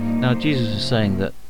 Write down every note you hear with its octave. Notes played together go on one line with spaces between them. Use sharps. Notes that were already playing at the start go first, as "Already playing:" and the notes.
Already playing: G2 F3 A#3 D#4
C5
C3 F3 A#3 C#4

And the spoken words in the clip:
Now Jesus is saying that